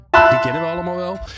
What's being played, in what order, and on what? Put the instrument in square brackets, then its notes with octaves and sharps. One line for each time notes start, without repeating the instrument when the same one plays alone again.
[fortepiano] E5 A5 B5 C6 E6 F#6